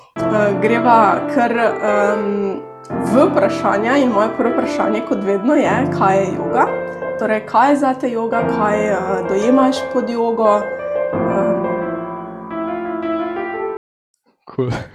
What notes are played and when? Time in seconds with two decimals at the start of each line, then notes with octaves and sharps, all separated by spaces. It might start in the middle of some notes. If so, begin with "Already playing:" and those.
0.16 C2 C3 F3 A3 E4
0.33 F4
0.50 D4
0.67 E4
0.85 D4
1.01 E4
1.18 D4
1.53 A4
1.70 G4
1.88 C5
1.99 A#4
2.04 A4
2.90 F2 C3 G3 A#3 F4
3.07 E4
3.25 D4
3.42 E4
3.58 E4
3.76 F4
3.93 G4
4.11 E4
4.28 G4
4.38 F4
4.45 E4
4.62 D4
4.78 E4
5.65 G1 G2 F3
6.33 D4
6.45 A4
6.50 A#4
6.67 C5
7.02 C5
8.32 C5
8.39 F2 E3 A#3 A#4
8.73 C5
9.07 A#4
9.25 C5
9.42 D5
9.59 C5
9.76 C5
10.45 C5
10.62 C5
10.79 D5
10.96 C5
11.13 A1 A2 F3 A#3 C5
11.30 D5
11.64 C5
11.81 E4
12.50 E4
12.68 F4
12.85 E4
13.02 E4
13.19 F4
13.36 G4
13.54 A4